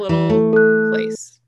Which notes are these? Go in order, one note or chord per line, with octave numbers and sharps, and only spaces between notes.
E3
A3
A4 F#6